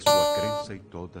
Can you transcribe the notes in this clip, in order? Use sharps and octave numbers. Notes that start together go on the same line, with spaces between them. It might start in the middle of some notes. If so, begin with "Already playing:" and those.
D4